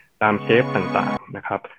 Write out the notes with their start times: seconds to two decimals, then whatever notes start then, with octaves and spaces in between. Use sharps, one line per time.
0.24 C#3 G#3 B3 C#6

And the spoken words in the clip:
ตามเชฟต่างๆนะครับ